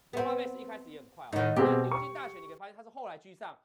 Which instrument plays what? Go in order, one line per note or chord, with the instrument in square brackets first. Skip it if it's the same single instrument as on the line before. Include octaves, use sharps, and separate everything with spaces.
[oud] B3 C4
[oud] A2 D#3 [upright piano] D#4 F#5
[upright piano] B2 C4 G#4 [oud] G4
[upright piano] C#6